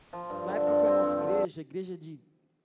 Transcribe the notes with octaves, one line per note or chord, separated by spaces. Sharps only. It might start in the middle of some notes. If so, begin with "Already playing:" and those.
F3
G2
D3
G2
F3 C4
G2
D3